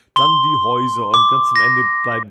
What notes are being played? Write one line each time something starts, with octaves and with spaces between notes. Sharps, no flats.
C6 G7
D6
A#6